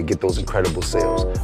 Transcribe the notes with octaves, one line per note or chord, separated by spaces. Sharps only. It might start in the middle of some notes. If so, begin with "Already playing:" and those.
F#2 E4